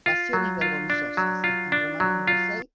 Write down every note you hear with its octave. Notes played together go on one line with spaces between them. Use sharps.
F4
F#3
F4
D4
F#3
F4
D4
F#3
F4